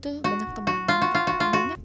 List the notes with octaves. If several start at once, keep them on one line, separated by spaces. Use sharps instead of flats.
F#4
F#4
F4
F#4
F4
F#4
F4
F#4